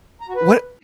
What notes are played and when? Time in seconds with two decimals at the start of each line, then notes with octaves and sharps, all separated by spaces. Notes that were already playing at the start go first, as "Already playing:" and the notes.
0.21 A#5
0.28 F#4
0.36 B4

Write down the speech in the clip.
what